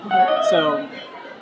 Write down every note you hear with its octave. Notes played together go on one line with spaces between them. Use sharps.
F#5
C#5
D#5
E5
D#5